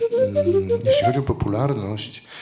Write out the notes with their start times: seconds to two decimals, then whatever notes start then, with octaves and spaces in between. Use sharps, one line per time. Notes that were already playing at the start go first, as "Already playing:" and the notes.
0.01 A#4
0.11 A#4
0.18 C5
0.35 D5
0.45 F4
0.52 G4
0.69 A#4
0.86 C5
0.94 D5
1.03 F5